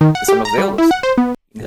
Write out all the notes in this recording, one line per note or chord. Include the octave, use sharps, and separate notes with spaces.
D#3
F#5
G4
A#5
G3
E4
F#5
C5
B3